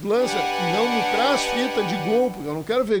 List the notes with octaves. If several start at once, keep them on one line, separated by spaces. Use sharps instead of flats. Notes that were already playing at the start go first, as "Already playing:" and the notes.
D4 G4 B4 D#5 F#5 G#5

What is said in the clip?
lances. Não me traz fita de gol, porque eu não quero ver